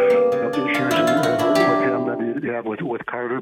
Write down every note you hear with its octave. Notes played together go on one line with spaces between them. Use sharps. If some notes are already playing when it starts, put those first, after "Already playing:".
Already playing: C#3 G3 B3 G4
A#3
C#3
D4
C#4 F4
E4
F3
F4
E4
F#4
D4 E4
F#3 G4